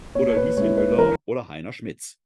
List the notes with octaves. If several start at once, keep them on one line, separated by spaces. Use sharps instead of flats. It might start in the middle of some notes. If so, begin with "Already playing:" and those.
A#2 C#5
B4
G#3 C#4 E4 C#5
B4
E3 A#4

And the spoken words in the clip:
oder Lieschen Müller oder Heiner Schmitz.